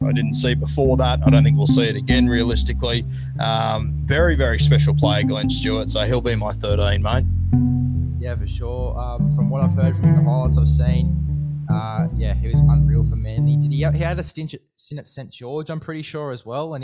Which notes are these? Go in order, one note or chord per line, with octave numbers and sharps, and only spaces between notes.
D3 C4
B3
A3
B3
D2
D2 C4
D3 C4
C3 C4
C2 B3
C2
C3
D3
D2
D2
D3
A2 D4
C4
A1 C4
C4
A1
A2
F1
F1
C3 B3
E2
A1
A1
D3 G3
G3
G2 F3
E3
D3 E3
D2
D2 F3
D3
A2 E3
E3
B1
B1 D3
A2
D3
D2